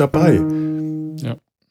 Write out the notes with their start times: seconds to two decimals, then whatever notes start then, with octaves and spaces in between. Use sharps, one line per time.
0.14 D#3